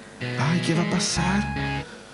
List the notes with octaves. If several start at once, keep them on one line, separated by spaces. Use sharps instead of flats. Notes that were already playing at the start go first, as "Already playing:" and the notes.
G#2 B2 B3
E4 G#4
A#2 G#3
C#2 G#5
C#2 G#2 C#3 D#4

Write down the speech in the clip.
Ay, ¿qué va a pasar?